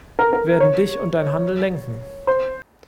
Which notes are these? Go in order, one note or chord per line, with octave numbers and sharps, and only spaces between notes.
A#4
A#4
C#5
C5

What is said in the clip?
werden dich und dein Handeln lenken.